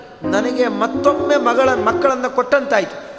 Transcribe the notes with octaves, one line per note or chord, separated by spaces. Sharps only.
C4 D#4
C#4 F4
D#4 F#4
F4 G#4
G#4
F#4
F4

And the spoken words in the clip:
ನನಗೆ ಮತ್ತೊಮ್ಮೆ ಮಗಳ ಮಕ್ಕಳನ್ನು ಕೊಟ್ಟಂತಾಯಿತು.